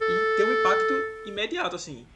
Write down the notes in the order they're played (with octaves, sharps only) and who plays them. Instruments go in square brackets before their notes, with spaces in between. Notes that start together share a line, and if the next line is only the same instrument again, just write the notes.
[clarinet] A4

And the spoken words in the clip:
e ter um impacto imediato, assim.